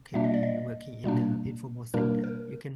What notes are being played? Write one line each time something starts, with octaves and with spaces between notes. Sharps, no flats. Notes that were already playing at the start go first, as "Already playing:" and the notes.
B2 G3 A#3 D4 E5
D#5
D5
D#5
B2 G3 A#3 D4
B2 G3 A#3 D4 A#4
A#4